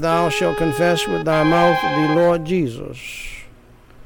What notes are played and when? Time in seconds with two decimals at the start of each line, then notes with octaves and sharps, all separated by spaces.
0.11 G#4
1.32 C5 G5 G#5 C6